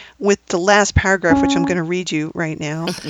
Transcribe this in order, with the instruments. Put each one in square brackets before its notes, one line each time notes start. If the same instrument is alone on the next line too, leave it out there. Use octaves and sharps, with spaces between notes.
[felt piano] C#4